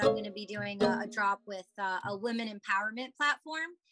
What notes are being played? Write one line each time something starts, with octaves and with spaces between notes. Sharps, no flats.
C4 D#4 A4 C#5 F5
G#3 A#3 D#5 G#5